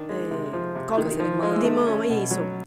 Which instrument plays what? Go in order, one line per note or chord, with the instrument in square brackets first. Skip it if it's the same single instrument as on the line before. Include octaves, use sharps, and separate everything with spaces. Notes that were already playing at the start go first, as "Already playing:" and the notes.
Already playing: [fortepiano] D#3 D4
G#3
C3
F3
C3
D#3
F3
G#3
A3
C#4
B2
F#3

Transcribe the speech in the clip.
É, câncer de, de mama. De mama, isso.